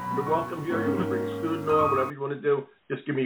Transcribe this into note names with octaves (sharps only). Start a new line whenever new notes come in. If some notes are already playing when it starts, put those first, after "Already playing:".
Already playing: B2 F#3 C#4 B5
C#6
G#2 D#3 A#3 C#4
D#6
C#6